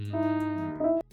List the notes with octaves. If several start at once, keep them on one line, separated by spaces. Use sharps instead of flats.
D#4 E4
D#4
E4